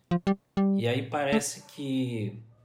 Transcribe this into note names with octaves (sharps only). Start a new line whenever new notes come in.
F3
G3
G3
A3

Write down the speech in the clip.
E aí parece que